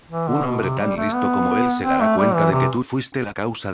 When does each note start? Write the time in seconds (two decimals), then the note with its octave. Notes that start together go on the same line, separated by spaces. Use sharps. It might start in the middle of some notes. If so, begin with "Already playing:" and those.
0.11 E3
0.28 D3
0.46 B2
0.63 C3
0.80 G3
0.96 A3
1.14 B3
1.84 C4
2.00 A3
2.18 G3
2.35 E3
2.52 C3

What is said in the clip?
Un hombre tan listo como él se dará cuenta de que tú fuiste la causa